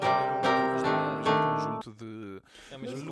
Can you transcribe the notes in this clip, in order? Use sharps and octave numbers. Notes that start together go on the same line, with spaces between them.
C3 G3 C4 G4 A#4
C3 G3 C4 G4 A#4
D#3 A3 D4
D#3 A3 D4